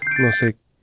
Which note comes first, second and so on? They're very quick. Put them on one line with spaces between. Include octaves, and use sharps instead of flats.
C7 G6 D7 A6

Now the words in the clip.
no se